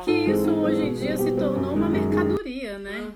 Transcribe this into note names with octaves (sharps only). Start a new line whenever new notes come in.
G#2 A4
E3 G#3 C4 G#4
G#2 G#4
E3 G#3 C4
B2
G3 C4
B2 G4
G3 C4
F#2
D#3 G#3
F#2 G#4
D#3 G#3 G#4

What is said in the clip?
É que isso hoje em dia se tornou uma mercadoria, né?